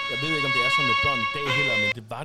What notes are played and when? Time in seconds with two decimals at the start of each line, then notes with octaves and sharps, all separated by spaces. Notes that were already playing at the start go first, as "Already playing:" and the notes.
Already playing: C#5
1.46 C5